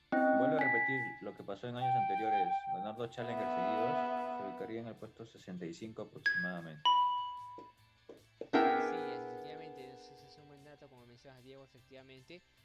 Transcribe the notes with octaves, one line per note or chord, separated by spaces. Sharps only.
C4 C#4 E4 D#5 G5
G#5 B6
G5
B3 E5
G#6
B5
B3 D4 E4 G#4 A#4 G5